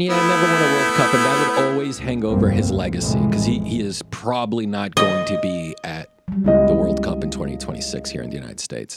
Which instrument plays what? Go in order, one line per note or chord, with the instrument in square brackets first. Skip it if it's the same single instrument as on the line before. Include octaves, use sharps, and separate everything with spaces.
[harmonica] A3 B3 E4
[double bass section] C#2
F1 B1 G2 G3 A#3 C4
D2
C2 F2 A2 E3 G3 G#3
A1
[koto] D#5
[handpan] F#3 G3
[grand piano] C#2 D#5 [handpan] B3 E4 G4